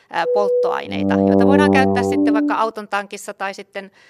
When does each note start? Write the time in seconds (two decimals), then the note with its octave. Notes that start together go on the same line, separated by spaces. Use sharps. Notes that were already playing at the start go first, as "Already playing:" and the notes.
0.22 B4
0.87 G2
2.14 D4